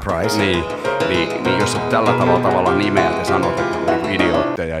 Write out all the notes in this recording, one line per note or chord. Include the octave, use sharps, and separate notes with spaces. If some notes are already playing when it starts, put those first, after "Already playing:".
E2
C#3 G#4 A#4
E3
G#3
D2
C#3 A#4 C5
E3
G#3
D2
B2 A#4 C5
G#3
E2
E2
B2 G#4 A#4
G#3
G4 A4
E2
F#4 G#4
E2
C3 F4 G4
E3
G#3 E4 F#4
F2
C3 F4 G4
E3
G#3 F4 G4
F2
E3 E4 F#4
A3
C#4 D#4 F4
C3 D4 E4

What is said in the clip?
surprise. Niin, niin, niin, jos sä tällä tavalla tavallaan nimeät ja sanot, että on niin kuin idiootteja